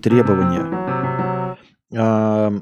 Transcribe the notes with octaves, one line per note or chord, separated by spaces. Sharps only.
C3
C3
C4
E3
F#3
C3
C3
F#3